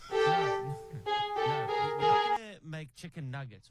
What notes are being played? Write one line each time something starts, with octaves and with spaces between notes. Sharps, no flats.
G4 A4
G#4
G4 A4
G#4 A#4
G#4 A#4